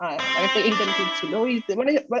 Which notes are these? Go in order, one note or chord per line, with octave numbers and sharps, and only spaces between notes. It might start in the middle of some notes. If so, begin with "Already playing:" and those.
C4
D4
E4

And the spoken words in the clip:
একটা ইন্টার্নশিপ ছিল। ওই মানে